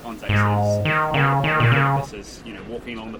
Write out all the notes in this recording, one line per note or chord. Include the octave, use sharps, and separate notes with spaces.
G#2
D#3
C#3
D#3
A#2
C#3